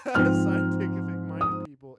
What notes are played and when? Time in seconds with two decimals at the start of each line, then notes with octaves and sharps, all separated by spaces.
0.15 G#2 F3 C4 F6
1.41 D#6